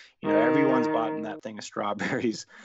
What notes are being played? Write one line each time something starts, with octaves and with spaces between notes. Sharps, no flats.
D#3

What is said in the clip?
You know, everyone's bought in that thing of strawberries